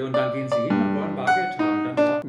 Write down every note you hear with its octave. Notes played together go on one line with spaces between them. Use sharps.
D5
D5
G2
F#5
D#4
D4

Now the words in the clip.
und dann gehen sie hin und wollen Bargeld haben, dann horten